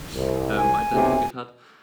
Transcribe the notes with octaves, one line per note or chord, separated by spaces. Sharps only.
C2
G#5
B1 C3